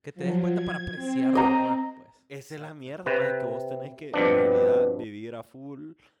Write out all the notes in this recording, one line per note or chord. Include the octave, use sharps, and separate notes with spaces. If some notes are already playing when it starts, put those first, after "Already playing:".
F3 F#3
G#6
C4
D#5 A#5
C3 B4
G2 B2 F3 C4 D4 B4